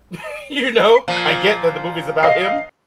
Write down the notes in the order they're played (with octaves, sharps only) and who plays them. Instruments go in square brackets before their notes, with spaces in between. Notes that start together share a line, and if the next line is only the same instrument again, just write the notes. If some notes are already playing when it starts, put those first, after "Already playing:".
[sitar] A#2 F3
[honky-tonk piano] D#5 F5 C7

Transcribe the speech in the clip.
you know, I get that the movie's about him,